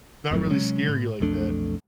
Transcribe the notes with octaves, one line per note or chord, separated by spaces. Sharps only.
G1 F2 A2 F#3
C3 F#3 G#3 C#4
A2
B1 F2 A3 D4